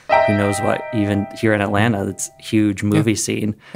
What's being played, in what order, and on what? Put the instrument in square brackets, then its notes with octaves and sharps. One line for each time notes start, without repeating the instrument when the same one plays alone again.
[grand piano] D#5 E5 G5 A#5